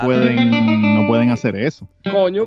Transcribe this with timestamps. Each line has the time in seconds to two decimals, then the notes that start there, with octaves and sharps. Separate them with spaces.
0.15 A3
0.22 A#3
0.37 C4
0.52 D4
0.68 D#4
0.83 D4
2.06 G3